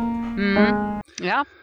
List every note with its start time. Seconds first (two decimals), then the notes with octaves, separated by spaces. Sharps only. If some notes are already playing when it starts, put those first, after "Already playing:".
Already playing: A#3
0.56 G#3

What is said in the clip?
Mhm. Ja,